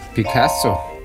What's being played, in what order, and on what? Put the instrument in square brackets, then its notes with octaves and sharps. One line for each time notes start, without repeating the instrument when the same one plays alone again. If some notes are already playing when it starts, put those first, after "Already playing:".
[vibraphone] C#5 D#5 F5 A5 A#5 C6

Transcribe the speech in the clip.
Picasso.